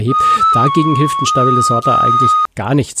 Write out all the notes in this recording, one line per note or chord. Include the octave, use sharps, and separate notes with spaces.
D#6
E6
D#6
C#6
D#6
D#6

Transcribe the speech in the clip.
hebt, dagegen hilft ein Stabilisator eigentlich gar nichts.